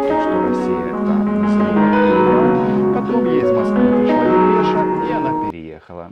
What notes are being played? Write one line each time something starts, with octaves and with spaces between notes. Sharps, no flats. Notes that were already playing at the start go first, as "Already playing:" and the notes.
Already playing: C#4 G#4
D#4
F#3
B3
F#4
F#4
G#3
G#3
G#3
G#3
G#3
D#3
B4
F#3
B2
C#3
G#3
F#4
F#4
B3
F#4
C#5
G#3
B3
G#4
D#4
F#3
G#4
D#3
D#3
D#3
D#3
D#3